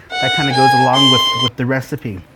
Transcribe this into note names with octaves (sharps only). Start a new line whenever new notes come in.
F#5
G#5
C6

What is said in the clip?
that kind of goes along with, with the recipe.